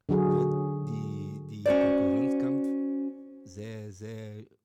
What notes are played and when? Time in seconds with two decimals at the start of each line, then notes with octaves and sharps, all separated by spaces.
0.09 D3 F#3 F#4 G#4
1.66 C#4 F#4 C5 D5